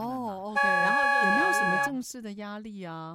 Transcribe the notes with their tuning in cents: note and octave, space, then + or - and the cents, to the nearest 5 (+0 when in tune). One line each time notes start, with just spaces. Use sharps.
C#5 +30 G#5 +0